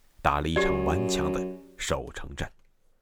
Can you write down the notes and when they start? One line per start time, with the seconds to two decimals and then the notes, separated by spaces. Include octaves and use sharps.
0.56 F#2 G4 D5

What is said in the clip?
打了一场顽强的守城战。